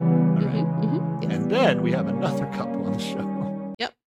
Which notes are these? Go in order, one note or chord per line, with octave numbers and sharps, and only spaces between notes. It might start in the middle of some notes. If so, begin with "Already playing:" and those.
Already playing: C#3 E3 G3 B3
C#3 E3 G#3
E3 G3 B3
C#3 G3 A#3 C#4
D#3 G3 C#4